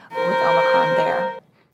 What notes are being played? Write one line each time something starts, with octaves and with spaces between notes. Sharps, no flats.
A#4 C5